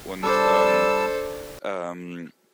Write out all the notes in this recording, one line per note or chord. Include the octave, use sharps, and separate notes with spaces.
G3 D4 A4 C5 D5 A5 E6